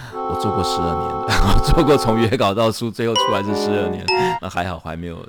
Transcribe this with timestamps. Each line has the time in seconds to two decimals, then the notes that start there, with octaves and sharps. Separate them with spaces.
0.12 C4 F#4 A4
3.16 G4 B4 C5 B5
3.46 G#3 D4 F#4
4.08 F#4 F5 A5 A#5